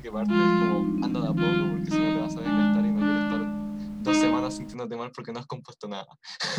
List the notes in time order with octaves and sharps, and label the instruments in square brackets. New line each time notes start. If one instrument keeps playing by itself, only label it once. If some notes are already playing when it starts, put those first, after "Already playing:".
[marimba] G#3
G3
[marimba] F3 [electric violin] F4
[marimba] F3
C4
D#4
D4
C4
D#3
F3
[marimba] G3 [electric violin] F4
[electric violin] D#4
[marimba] G#3 [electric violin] D4
[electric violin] D4
D#4